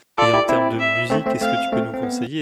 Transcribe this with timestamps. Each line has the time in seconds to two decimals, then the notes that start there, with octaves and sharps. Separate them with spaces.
0.18 F4 A4 D5
0.34 E4 G4
0.49 C4 E4
0.79 E5
1.10 A3 C4
1.26 A3 C4
1.41 A3 C4 F5
1.72 A3 C4
1.94 C4
2.03 B3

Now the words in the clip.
Et en termes de musique, est-ce que tu peux nous conseiller?